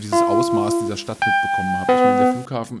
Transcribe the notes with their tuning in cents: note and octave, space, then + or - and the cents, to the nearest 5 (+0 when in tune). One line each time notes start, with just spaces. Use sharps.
F4 -40
G5 +20
B3 +30